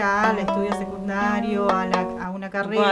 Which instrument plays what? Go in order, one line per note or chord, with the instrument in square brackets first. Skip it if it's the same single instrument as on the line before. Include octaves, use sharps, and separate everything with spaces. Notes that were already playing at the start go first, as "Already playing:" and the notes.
[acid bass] G3 [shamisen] F#4
[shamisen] E4
F#3
[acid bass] A#3
[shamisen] F#3
F#3